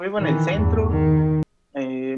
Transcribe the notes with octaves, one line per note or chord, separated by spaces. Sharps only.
D#3 E3
E2 G2
D#3